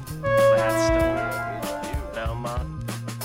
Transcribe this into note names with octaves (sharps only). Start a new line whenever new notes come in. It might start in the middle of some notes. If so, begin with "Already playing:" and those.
C#5
E4
F5
D4